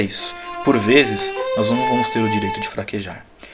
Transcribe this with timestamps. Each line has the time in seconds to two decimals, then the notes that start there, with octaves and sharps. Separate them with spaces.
0.18 F4
0.97 G4
1.36 C5
1.75 A4
2.14 A4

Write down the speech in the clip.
isso. Por vezes, nós não vamos ter o direito de fraquejar.